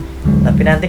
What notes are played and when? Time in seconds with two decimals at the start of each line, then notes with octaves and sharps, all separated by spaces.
0.24 D#2 A2 D3 F#3 G#3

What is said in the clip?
tapi nanti